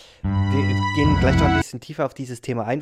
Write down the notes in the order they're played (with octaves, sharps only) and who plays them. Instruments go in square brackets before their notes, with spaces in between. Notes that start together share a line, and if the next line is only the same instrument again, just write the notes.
[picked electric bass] G2 [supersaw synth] B5
[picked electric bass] F1 B1 F2 [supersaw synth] E4 F#5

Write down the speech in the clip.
Wir gehen gleich noch ein bisschen tiefer auf dieses Thema ein.